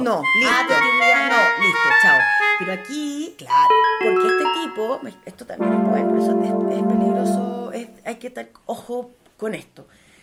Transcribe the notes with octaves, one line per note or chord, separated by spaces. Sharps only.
C6
E4
A#4
C#6
F5
C#4
A#4
C#6
A#4
A5
G#5
G#4
B5
A4
G#6
F#4
E6
G#6
A#5
G3 A3 F4